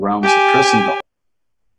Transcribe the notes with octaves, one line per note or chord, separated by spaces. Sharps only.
G4 G#5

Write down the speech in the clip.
realms of Christendom,